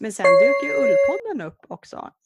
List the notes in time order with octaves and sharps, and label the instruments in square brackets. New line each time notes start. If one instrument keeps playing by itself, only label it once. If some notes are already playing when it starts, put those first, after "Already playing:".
[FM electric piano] C#5 C7